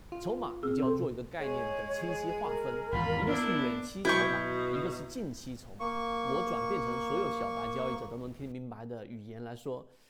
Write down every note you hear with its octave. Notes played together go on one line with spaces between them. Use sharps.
F4
C4 G#4 E6
C3 A4 C6
G#3 G#4 C#5
A#4
G#1 E2 G2 F4 B5
B3 D4 E4
B2 F#3 E4 C#6 G6
A#3 C#6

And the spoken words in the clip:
筹码你就要做一个概念的清晰划分，一个是远期筹码，一个是近期筹码。我转变成所有小白交易者都能听明白的语言来说，